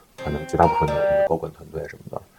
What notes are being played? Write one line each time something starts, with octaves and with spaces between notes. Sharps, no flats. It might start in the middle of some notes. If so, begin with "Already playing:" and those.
C4
A#4
G3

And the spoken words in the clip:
反正绝大部分的我们的高管团队什么的，